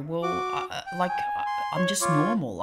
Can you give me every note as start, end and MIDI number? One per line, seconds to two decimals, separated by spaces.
0.23 0.64 66
0.23 0.64 86
0.86 1.23 79
1.09 1.69 80
1.46 1.81 84
1.76 1.92 73
2.01 2.33 65
2.01 2.33 73
2.01 2.22 86